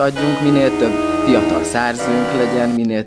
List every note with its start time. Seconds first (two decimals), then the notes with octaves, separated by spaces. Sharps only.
0.16 C#4 D#4 B4
0.45 E2 D#4
1.98 F#2 D#3 B4 D5 F5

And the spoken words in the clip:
adjunk, minél több fiatal szerzőnk legyen, minél